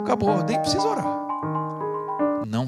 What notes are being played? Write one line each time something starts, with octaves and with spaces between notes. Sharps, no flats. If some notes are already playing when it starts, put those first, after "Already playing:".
Already playing: G#3
D#3 D5 F5
D#5 G5
D4
G5 B5
D4 G5 B5
G#5 C6
D#3
G#5 C6
G#4 B5
C6
G5 B5
D4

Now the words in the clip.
acabou, nem precisa orar. Não